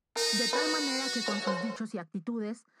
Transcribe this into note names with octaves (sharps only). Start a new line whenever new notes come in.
D#4 A#4
F#4 B4
C#5
C5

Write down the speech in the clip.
De tal manera que con sus dichos y actitudes,